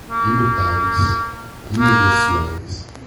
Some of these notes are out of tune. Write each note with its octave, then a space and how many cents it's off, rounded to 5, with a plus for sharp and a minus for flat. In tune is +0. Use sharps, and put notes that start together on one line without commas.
A#3 -25
A#3 +15